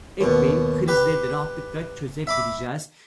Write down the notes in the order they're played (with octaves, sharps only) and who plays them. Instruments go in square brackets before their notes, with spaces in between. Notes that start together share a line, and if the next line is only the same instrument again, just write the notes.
[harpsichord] D#2 B2
G4 B4
E5 B5 D6